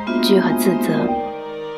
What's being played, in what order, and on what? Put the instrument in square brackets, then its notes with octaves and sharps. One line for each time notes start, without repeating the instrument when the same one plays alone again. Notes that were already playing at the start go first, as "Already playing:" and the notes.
[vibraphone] A#3 B3 D4 F4 F#4 E5